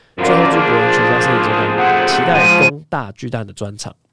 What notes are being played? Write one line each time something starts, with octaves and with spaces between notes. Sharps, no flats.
F#2 F3 F4 A#4 D5
A#3 D4 G#4 C5
C3 A3 F#5
G#2 F3 D#7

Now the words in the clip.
最后祝伯恩全家身体健康，期待攻大巨蛋的专场。